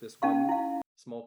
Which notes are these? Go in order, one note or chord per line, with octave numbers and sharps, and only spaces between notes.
C#4 D#4 F5 C#6
E4 F5